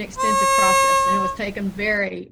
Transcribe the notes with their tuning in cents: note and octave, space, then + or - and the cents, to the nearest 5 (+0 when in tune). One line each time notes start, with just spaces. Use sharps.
C#5 -40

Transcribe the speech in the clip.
extensive process and it was taken very,